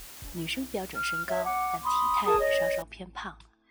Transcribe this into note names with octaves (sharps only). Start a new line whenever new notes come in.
F6
C#5 E5
F#5 D6
B5 C6 D#6
G#4 A#4 A5 D#6
C#5 D#5